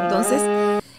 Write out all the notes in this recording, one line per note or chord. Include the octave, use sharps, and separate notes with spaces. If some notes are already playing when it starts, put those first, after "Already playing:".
Already playing: F3
G#3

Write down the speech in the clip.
Entonces,